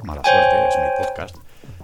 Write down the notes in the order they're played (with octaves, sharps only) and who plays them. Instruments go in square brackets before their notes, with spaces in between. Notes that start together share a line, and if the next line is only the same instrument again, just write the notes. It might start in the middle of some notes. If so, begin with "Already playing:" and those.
[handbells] C5 C#5 G5 G#5